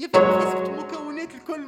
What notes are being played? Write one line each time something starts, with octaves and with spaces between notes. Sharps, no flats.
F#3 G#3 C#5